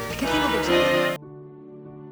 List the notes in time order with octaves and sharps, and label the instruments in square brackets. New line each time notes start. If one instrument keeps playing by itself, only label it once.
[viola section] E3 D#4 B4
F3 C4 D4 F4 D#5